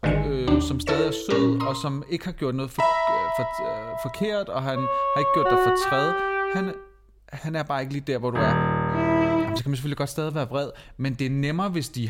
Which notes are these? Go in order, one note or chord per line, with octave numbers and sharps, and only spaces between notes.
G#1 D3 D#3 G#3 G#5 C#7
D#2 D4
E4 A4 B4 C#5 A#6 E7
A#2 C#4 A#4
A#5 C6 D#6
E5 A#5 B5
C#5
F#4
G4
D#1
E4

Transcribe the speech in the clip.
øh, som stadig er sød, og som ikke har gjort noget for, øh, for, øh, forkert, og han har ikke gjort dig fortræd, han, han er bare ikke lige der, hvor du er. Jamen, så kan man selvfølgelig godt stadig være vred, men det er nemmere, hvis de